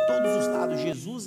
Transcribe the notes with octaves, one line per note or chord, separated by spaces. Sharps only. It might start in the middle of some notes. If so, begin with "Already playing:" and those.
Already playing: D#5
B3
G#4
B3
F#4
D4